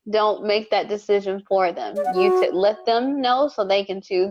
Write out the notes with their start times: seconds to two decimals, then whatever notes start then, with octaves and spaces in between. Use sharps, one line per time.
1.96 D5
2.05 F#5
2.14 F#4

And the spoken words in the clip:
Don't make that decision for them. You to let them know so they can choose.